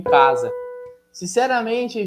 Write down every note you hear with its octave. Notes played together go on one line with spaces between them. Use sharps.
B4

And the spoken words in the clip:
casa. Sinceramente,